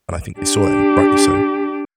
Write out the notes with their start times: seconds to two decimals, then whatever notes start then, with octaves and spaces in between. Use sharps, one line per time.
0.39 D4 G4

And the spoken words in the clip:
And I think they saw that, and rightly so.